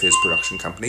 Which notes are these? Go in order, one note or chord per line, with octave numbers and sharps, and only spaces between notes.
F7
C6
F7